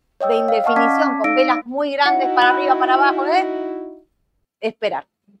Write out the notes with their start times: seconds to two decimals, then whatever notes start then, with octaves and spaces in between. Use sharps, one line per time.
0.21 C#5 D#5 G5 E6
0.48 F5
0.64 D#5 F5 F#5 A5 C#6 F6
0.76 C#4 D5 A5 D6 G#6 B6
1.24 D#4 D5 F5 E6 A#6 D7
2.06 D#4 E4 F#4 F#5
2.42 B5 F#6